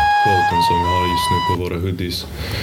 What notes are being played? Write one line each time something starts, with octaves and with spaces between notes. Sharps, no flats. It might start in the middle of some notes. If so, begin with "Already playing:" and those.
Already playing: G#5
A#5
B5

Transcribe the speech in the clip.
quoten som vi har just nu på våra hoodies.